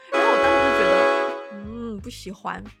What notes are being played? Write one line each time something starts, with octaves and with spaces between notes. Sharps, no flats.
C#4 E4 F#4 G#4 B4 C#5